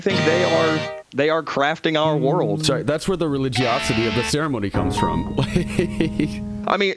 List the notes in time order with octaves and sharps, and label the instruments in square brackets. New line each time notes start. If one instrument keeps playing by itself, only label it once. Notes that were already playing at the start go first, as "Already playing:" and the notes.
[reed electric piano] G#2 C#3 A#3 [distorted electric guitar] F3 [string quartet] G4 A#4 [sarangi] D#5
[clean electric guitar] D#3
[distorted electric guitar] A3 F#5
[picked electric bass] F1 B1 [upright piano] G#2 [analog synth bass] C#4
[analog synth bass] G#3 [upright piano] A#5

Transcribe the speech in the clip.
think they are they are crafting our world. Sorry, that's where the religiosity of the ceremony comes from. I mean,